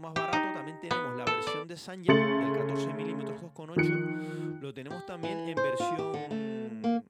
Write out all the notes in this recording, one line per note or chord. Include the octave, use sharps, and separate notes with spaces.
G4
D#4
B3
A4
D5
C#3 A3 C6 A6 C#7 F#7
D#3 F3 F#6 C#7
G4
E3
C5
F4
G4
D3
A3
A#3